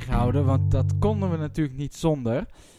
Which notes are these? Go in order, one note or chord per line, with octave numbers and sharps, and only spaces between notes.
G2 D3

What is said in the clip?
gehouden, want dat konden we natuurlijk niet zonder.